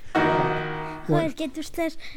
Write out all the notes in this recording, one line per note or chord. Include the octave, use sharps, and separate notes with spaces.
A#1 D#3 F#4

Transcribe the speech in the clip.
Vale. joder, Bueno, que tú estás